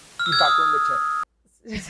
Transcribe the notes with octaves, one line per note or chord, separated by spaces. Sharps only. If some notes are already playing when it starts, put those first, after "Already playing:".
F6
E6
G#6
F6
D#6